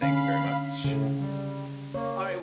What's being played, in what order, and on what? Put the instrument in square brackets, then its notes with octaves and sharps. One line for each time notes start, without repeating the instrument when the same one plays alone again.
[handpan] D3 C#4 [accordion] F5 B5
[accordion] A2 [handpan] C#3
[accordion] G3
[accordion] A#3 [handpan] C#5